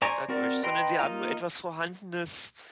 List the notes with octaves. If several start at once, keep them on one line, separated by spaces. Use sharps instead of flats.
C5 D5 G#5 A#5 C#6
C4 F#4 A#4 D5
B4 D#5 G5 A#5 C6
A#3 D#4 F4 A#5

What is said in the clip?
dadurch, sondern sie haben nur etwas Vorhandenes